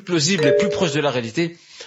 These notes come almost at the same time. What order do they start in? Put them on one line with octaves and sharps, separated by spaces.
A#4 D5 G#4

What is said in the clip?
plausibles et plus proches de la réalité